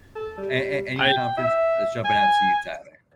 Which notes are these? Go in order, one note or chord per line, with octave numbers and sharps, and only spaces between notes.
A4
G3
G5
E5
G#5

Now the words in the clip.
any I, conference is jumping out to you, Tyler.